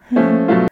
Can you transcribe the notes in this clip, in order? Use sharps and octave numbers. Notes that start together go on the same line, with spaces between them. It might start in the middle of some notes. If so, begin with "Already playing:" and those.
F3 A3 C#4
B2 F#3 A3 F4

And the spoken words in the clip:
Mhm.